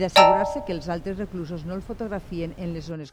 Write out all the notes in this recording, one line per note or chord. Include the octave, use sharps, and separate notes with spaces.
D5 D#5 G5 A5 A#5 E6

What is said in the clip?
d'assegurar-se que els altres reclusos no el fotografien en les zones